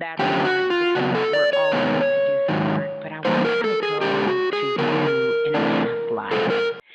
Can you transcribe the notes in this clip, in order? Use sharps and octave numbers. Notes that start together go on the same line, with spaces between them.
F#2 D3 F3 A3 C#4 G4
F#4
F4
C#3 F#3 B3 F#4
A4
D5
C#5
C3 D#3 G#3 B3
G#2 D#3 F#3
E3 G3 A#3 D#4 C5
A#4
A4
G#4
B2 G#3 C#4 G4
F#4
G#4
D3 F#3 B3 D#4 A#4
C3 E3 A3 D4
C3 F3 G#3 C4 A4
A#4